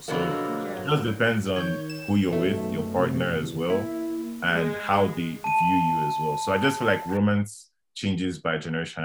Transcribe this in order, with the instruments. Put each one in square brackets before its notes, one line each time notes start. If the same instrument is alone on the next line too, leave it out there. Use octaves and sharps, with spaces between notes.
[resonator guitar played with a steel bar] B2 D3 F3 F#3 G#3 A#3
[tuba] D#3 [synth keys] C#5 G6
[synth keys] E7
[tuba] B1 [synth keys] F#2 B2 A3
[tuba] C3
E2
[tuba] A#3 [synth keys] E4
[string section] G#3
[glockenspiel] A5 D#7